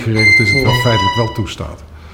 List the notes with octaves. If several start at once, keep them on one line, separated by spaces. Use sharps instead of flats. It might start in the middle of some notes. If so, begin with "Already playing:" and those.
C7
B5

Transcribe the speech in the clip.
geregeld is, het wel Mhm. feitelijk wel toestaat.